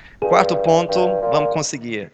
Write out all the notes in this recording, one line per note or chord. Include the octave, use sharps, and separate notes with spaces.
G2 G#4
G2
A#2